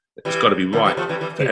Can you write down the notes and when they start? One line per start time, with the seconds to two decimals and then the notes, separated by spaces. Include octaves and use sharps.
0.25 E3 G3
0.72 D3 F3
0.85 E3 G3
0.97 F3 A3
1.09 E3 G3
1.21 E3 G3